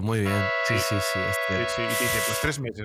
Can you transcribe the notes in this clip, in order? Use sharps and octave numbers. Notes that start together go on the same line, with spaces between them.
B4 C#5 E5 F5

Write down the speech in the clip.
muy bien. Sí, sí, sí, es cierto. Sí, y te dice, pues tres meses